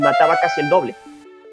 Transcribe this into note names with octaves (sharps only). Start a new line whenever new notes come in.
E5
F5
E5
F#5
G5